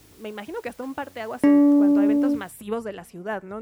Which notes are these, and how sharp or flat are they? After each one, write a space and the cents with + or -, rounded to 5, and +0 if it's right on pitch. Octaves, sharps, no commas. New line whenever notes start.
D4 -35